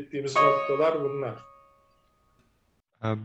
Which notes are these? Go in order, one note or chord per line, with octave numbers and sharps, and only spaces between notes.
C#5 D#5 C#6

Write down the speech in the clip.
ettiğimiz noktalar bunlar. Ee,